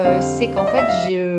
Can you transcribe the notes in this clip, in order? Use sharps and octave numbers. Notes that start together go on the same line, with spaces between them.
F2 D3 G3 C4 F5
D5
D#5
E5
F5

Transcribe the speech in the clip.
c'est qu'en fait, j'ai